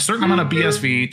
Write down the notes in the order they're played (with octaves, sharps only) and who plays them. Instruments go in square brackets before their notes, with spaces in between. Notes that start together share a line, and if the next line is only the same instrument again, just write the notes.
[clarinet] D#4
[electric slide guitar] G#2 G#3 [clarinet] F4
[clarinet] A#4
G#4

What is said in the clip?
certain amount of BSV